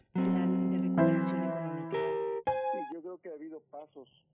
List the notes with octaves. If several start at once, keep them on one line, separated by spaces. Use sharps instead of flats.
F#3 C4
E3 E4 C5
G4 A#4
C5 G#5